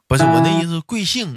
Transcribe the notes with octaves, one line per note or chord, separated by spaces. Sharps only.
E3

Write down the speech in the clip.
不是我那意思，贵姓？